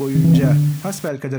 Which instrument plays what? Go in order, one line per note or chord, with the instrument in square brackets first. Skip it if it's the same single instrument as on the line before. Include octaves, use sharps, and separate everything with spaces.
[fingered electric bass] D#3
E3
C4
D3